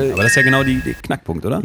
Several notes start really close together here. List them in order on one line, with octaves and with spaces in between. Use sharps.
E7 G#6 A#6